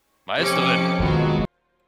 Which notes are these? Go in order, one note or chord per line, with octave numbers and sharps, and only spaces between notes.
F2 C3 C#4 D6 C#7
F1 B1 F2 D#3 F#3 G#3 B3 F#4